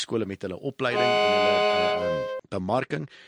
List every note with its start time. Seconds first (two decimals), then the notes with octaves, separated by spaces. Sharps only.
0.92 G#3 F#5
1.98 C5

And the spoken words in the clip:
skole met hulle opleiding en hulle uh um bemarking